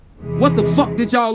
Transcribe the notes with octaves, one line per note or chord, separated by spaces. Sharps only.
E2 C3 E3 G#3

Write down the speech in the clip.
What the fuck did y'all